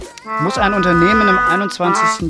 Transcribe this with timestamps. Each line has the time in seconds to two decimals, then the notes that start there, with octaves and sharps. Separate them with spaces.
0.26 A3
0.46 C4
0.57 B3
1.84 G3
1.96 A3